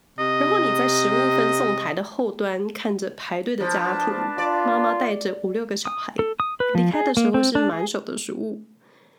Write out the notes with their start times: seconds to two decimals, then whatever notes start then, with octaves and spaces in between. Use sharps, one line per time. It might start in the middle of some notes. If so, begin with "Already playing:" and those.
0.19 C3 D#5
3.60 F3 D4 B4 A5
4.38 F4 D5
5.85 D#6
6.19 A4
6.40 D#6
6.60 B4
6.75 F3
6.94 G#4
7.17 A#3
7.34 C4
7.55 D4
7.73 G#4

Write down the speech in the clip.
然后你在食物分送台的后端看着排队的家庭，妈妈带着五六个小孩离开的时候是满手的食物。